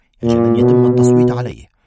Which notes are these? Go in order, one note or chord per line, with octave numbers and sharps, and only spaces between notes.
A#2
B2
B2